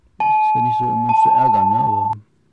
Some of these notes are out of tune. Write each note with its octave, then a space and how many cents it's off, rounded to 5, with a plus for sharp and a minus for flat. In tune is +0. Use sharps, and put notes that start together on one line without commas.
A5 -40
A5 +5